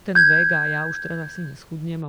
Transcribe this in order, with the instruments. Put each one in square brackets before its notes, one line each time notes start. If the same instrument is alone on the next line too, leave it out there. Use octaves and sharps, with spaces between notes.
[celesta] G6 G#6